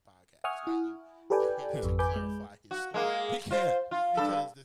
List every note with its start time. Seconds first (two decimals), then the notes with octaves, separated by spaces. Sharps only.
0.44 E5 F#5 G#5 C#6 D#6 F6
0.67 E4
1.30 G4 A4 B4 D5 G5 G#5
1.83 G#1 F2
1.99 B4 G#5 B5 D6 G6
2.16 G#3
2.71 F#4
2.94 G#3 A#3
3.51 F4 C5
3.91 F4
4.17 G2 A4